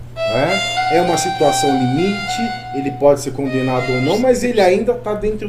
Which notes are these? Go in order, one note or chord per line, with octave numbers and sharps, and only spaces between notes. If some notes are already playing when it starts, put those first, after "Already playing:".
E5
F5
F#5
G5
G5
F#5
F5
F#5
D#5
F5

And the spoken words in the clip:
né? é uma situação limite, ele pode ser condenado ou não, mas ele ainda está dentro